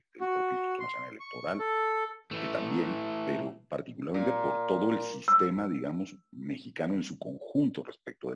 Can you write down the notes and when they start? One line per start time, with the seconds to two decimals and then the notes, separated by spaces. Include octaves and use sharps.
0.20 F#4
0.80 C6
1.20 C#6
1.59 A4
2.31 E3 A3
4.14 A#2
5.28 E6